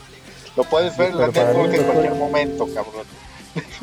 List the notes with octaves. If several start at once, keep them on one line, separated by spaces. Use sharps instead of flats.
E4
B2 E3 G#3 C#4 G4 A4
E2 E5 F5